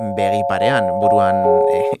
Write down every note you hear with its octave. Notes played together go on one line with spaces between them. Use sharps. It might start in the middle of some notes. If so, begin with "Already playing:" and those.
Already playing: C#5 F5 A5
C#5 F5 A5
C#5 F5 A5
C#5 F5 A5
G#4 C#5 F#5 A5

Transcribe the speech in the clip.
begi parean, buruan e,